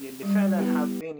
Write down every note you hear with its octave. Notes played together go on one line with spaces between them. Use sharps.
G3
B3 E4 G4 B4